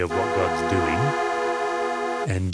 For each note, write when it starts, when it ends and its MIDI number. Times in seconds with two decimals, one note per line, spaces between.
0.10 2.24 59
0.10 2.24 65
0.10 2.24 68